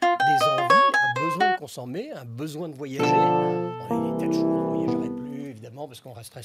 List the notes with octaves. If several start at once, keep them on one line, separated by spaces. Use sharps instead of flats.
F4
G5
D#5
F4
C#5
G#5
C5
F#4
B2 D3 F3 A4 E6
C2 E3 A#3
B3